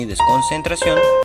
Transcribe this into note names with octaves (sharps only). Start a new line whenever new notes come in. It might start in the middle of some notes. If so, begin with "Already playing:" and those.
A#5
C5
C5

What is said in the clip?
y desconcentración